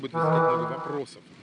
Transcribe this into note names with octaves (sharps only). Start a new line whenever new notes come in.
E3
D#3
E3